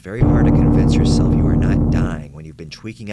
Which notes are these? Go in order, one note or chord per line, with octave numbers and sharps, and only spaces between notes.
F1 D#2 A#2 D3